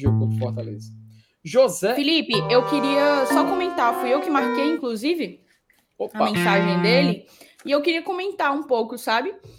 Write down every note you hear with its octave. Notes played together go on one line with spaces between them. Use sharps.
A2
D#3 G3 A#4 D5
C#4 F4
C4 F#4
B3 A#4 B4 D5
F3